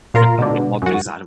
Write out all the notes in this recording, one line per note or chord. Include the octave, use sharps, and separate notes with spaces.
A#2 F4 A#4
B2 D3
F#2 F#4